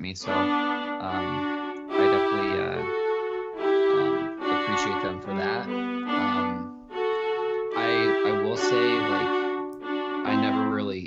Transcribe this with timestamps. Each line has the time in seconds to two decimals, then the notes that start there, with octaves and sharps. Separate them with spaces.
0.24 B3 D4
1.07 D4 F#4
1.91 E4 G4
2.74 F#4 A4
3.57 E4 G4
4.41 D4 F#4
5.24 G3
5.66 B3
6.08 B3 D4
6.91 F#4 A4
7.74 E4 G4
8.58 D4 F#4
9.83 D4 F#4
10.25 C4 E4